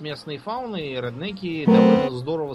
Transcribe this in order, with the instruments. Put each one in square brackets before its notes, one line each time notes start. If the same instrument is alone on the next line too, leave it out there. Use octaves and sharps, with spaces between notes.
[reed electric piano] F#3 A3 A#4 [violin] B3 C4